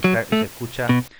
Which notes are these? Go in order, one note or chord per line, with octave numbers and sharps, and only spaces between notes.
F#3
A3
B2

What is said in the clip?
está y se escucha.